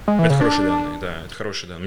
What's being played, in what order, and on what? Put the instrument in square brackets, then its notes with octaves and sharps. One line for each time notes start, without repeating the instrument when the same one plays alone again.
[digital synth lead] G#3
E3
C#3
D4
D4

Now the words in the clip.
Это хорошие данные, да, это хорошие данные.